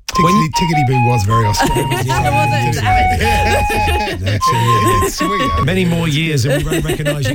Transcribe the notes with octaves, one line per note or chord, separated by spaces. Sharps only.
C6
A#5
F#5
G#5
C6
A#5
A#5
A#5
A#5
G#5
F#5
G#5
F#5
G#5
C6
A#5
C6
C#6